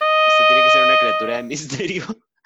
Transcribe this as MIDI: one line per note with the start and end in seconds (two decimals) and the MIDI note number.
0.02 1.49 75